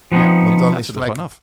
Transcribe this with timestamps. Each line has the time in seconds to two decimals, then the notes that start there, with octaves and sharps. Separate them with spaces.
0.12 F3 B3 C4 D4 D#4